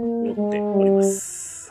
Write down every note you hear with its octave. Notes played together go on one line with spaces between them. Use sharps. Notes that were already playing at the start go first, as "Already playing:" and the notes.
Already playing: A#3
G#3
G3